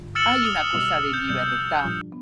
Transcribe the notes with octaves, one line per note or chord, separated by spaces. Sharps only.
E6 F6 A6 C#7 E7 F#7
D#6 F7
G6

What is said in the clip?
Hay una cosa de libertad